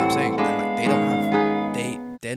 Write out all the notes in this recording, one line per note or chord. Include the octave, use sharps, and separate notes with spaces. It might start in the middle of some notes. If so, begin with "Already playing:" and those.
Already playing: A2 E3 G3 C4 F#5
F#5
G#3 B3 D4 F5
G#2 D#3 G#3 C#4
B3 D#4 G#4 B4